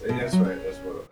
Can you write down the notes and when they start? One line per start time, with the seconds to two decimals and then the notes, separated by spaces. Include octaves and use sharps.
0.09 B2
0.21 C3
0.33 F#3
0.44 C#4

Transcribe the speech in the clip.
That's right. That's what.